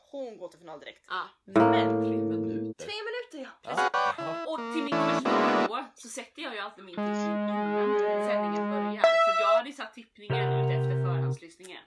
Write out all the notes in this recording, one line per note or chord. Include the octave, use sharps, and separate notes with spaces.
A2 A#3
F#4 G#4 B4 C#5 F5 F#5
B4 C#5 D5 F#5 G5
E4
A#3
E3 A3 C#4 D4 E4
G#3 A#3 B3 D4 E4 F#4
G#3
E5
C3 G4 A#4 C#5 F#5